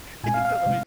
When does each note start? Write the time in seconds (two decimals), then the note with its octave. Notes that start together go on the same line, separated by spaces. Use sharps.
0.23 A#2 G#3 C4 G#5
0.34 F5
0.45 F5
0.56 F5
0.66 C3 G#3 C4